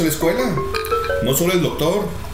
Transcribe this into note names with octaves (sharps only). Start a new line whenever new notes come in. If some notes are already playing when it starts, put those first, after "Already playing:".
F4
G4
G4
A4
A#4
C#5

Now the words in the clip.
a la escuela. No solo el doctor.